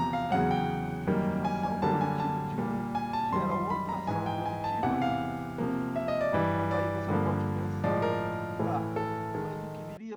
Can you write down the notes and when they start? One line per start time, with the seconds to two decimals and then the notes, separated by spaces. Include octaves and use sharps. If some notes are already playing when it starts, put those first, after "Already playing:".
Already playing: E2 C3 F3 A#5
0.13 F5
0.32 E2 C#3 F#3 F#5
0.51 G5
1.07 F#2 D#3 G3 A#3
1.45 G#5
1.63 G#5
1.82 F#2 D3 G3 A#3 A5
2.01 G#5
2.20 A5
2.58 A#2 G3 A#3
2.95 G#5
3.13 A5
3.32 F#2 D#3 G3 C6
3.51 C6
3.70 B5
3.89 A#5
4.07 G#2 E3 G#3 G#5
4.26 G5
4.46 G#5
4.64 A5
4.83 E2 C3 E3 F#5
5.02 F5
5.58 C3 F3 A#3
5.96 E5
6.08 D#5
6.21 D5
6.33 G2 E3 G3
6.71 D5
7.08 G2 D3 F3 A#3
7.84 A2 F3 G#3 D5
8.02 A#4
8.59 A2 E3 A3
8.96 A4
9.34 D#3 G#3